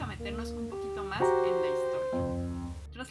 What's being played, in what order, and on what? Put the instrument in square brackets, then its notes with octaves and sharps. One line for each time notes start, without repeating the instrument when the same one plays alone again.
[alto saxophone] A#3
G4
[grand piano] F#4 G4 A#5 [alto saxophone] C5
[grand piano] F2